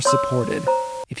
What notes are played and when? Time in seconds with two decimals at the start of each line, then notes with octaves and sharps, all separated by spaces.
0.05 C#5 C6 E6
0.67 C5 A#5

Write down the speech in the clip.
supported. If